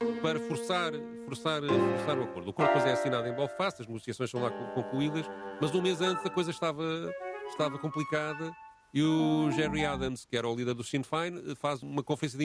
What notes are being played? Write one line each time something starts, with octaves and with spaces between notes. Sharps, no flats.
A#3
A1 G3 F4 C5
D4 F4 G4 E5 F5 A#5
G2 G#3
A5 E6
C#5
F#4
G#4
B5
C#4
D#6
C#6
F#6
A5
D4
A#3
E4
A5
C2
G5
B1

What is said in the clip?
para forçar, forçar, forçar o acordo. O acordo depois é assinado em Belfast, as negociações são lá concluídas, mas um mês antes a coisa estava, estava complicada e o Jerry Adams, que era o líder do Sinn Féin, faz uma conferência de